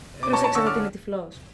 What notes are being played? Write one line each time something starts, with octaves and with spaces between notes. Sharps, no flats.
D6
C#4 A5 C#6
A5 C#6
D3 C#6 E6
D6 F6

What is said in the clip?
Ε, Πρόσεξα ότι είναι τυφλός.